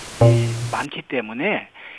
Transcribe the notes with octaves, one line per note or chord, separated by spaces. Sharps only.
A#2